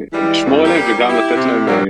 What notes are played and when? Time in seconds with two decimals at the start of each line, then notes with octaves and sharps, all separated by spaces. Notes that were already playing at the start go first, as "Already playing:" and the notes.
0.13 E3 G3 G#3
0.45 F2
0.65 G3 A#3 C4 G4
1.08 E4 G4
1.35 C3
1.66 G#2 B2 E3 F#3 G3 A#3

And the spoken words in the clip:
לשמור עליהם וגם לתת להם